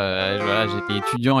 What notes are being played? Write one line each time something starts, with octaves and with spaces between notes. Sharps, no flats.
C4
F3
F4
G4
A4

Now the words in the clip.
Euh, voilà, j'étais étudiant